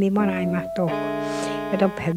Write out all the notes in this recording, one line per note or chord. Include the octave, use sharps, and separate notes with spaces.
F#2 E5
D3 G#3